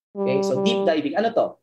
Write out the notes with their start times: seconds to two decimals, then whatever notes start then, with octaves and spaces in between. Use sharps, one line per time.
0.16 G3
0.53 G3